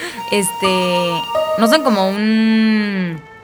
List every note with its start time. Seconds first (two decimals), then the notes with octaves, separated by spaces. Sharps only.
0.17 A#5
0.64 D6
1.35 D#5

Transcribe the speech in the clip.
este, no son como un,